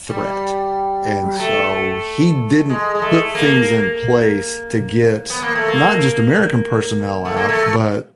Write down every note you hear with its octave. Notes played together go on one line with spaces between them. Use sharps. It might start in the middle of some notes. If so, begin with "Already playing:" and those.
G3
A3
G#3
G#3
A3
A#3
B3
A#3
A3
A#3
A3
A#3
A3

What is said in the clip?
threat. And right. so he didn't put things in place to get not just American personnel out, but